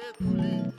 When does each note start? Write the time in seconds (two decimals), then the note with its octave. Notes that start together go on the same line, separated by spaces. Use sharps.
0.20 F#3
0.25 B2
0.30 A3
0.34 E3
0.39 D#3